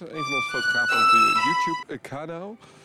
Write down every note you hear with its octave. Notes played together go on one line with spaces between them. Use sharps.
D6
F#6
E6
B5